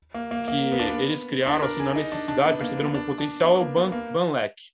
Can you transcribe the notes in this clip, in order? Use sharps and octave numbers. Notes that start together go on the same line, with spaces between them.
A#3
A#3
A#3
B3
D4
B3
D4
A#4
G#4
D#4
D4
D4
B3
A#3
B3
D4
D4
B3
A#3
B3
A#3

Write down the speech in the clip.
que eles criaram, assim, na necessidade, perceberam o potencial, é o Ban Banlec.